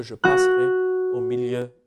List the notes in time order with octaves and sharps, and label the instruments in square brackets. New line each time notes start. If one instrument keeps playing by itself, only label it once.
[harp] F#4 F#6